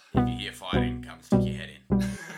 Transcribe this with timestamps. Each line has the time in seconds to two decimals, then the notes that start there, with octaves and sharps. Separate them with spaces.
0.15 C2 B2 B3
0.73 C2 B2 B3
1.32 C2 B2 G3
1.90 C2 B2 G3